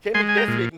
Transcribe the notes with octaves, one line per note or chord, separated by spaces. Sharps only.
G#3 G#5 C6
G#5
G5 A#5
A#2